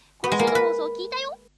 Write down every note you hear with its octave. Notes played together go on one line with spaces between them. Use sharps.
B3
G#3
A#3
A#4
B4